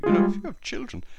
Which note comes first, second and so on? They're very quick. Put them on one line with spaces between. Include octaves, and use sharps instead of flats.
G#4 F4 G#3 G3